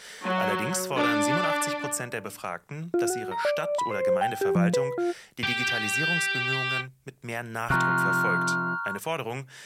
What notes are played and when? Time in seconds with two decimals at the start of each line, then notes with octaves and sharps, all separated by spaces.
0.25 F#3
0.98 D4
2.94 F4
3.10 F#4
3.31 A#5
3.45 D5
3.78 B5
3.91 C5
4.21 G5
4.41 G4
4.55 F3
4.74 B4
4.98 F4
5.43 G4 G5
7.70 C3 F3 A#5 C#6 F6 F#6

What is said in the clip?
Allerdings fordern 87 Prozent der Befragten, dass ihre Stadt- oder Gemeindeverwaltung die Digitalisierungsbemühungen mit mehr Nachdruck verfolgt. Eine Forderung,